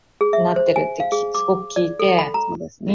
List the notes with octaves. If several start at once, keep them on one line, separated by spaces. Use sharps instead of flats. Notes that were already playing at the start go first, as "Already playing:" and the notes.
G#4
E5
C5
G#5
F5
G#4
D6
D5
A4
B5
A#5